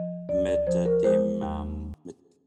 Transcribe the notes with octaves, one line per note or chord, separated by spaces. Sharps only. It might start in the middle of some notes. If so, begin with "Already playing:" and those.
Already playing: F3 D#5
D2 D5
D5
F3 C5
A#4
G#3 C5
D#2